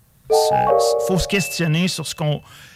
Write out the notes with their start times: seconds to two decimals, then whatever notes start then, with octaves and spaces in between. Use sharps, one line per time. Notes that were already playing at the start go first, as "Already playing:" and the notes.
0.30 A4 D#5 F#5 G5 A5
0.52 G5 G#5
0.67 G4 A#4 C#5 D5 F5 C#6
1.32 E7